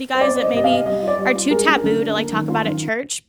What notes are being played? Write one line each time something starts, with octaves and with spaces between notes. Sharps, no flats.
C5
C4 D5
C4
D#5
C3 D#5
F5
C3
G3 D#5
F4 D5
G3
F4
G#3 A#4
D4
D3
D4
A#3
D#3
F4
D#3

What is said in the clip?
you guys that maybe are too taboo to like talk about at church